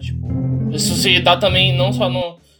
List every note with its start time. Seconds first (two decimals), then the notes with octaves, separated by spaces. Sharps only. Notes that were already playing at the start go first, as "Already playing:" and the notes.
Already playing: E2 B2
0.29 F2 C3 C4
0.44 C4
0.60 A3
0.75 G#3
0.89 F2 C3 B3
1.49 F2 C3
1.79 B3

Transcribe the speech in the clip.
Tipo, isso se dá também não só no,